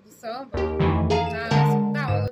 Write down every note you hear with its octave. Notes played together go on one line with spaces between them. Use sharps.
D#2 G4
F2 D#3 E3 A3
G#4 A4 F5 A#5
E7
D3 G#3 A#4 F#5 A5 A#5
G#2 E7